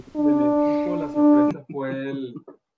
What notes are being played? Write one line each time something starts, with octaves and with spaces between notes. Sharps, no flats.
D4
D4